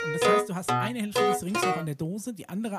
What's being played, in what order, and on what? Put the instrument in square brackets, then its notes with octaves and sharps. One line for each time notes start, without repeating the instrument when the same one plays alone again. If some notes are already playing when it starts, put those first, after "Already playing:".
Already playing: [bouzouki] A#4
G#3 B3
B2
G#3 B3
F4
D#3 F#4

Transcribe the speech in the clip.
Und das heißt, du hast eine Hälfte des Rings noch an der Dose, die andere